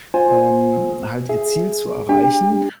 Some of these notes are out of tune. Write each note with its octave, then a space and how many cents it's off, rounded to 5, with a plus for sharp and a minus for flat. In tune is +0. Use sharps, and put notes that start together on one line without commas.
F4 +15 C5 +10 G#5 +0
G#4 +15 E5 +0
D4 +0 G4 +25 G5 +45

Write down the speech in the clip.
ähm, halt ihr Ziel zu erreichen.